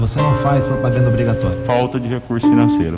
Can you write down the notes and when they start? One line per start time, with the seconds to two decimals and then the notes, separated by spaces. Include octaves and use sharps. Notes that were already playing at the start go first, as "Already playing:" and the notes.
0.18 C#3 C4 D4 C5
2.43 D4